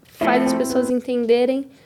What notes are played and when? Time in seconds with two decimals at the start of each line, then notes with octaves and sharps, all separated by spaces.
0.21 A2 F3 A3 E4
0.46 C4
0.70 B3